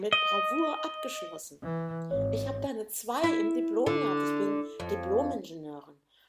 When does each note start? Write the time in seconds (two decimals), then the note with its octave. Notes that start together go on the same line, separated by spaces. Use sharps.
0.13 D#5
1.63 E3
2.11 G#1 C#5
3.23 E4
3.86 D3
4.80 F2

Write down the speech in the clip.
mit Bravour abgeschlossen. Ich habe da eine 2 im Diplom gehabt. Ich bin Diplomingenieurin